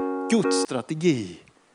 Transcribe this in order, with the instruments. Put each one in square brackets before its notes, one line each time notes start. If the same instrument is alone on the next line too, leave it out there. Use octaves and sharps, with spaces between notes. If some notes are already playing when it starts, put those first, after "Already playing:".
Already playing: [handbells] C#4 F#4 A#4
C#4 F#4 A#4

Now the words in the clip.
Guds strategi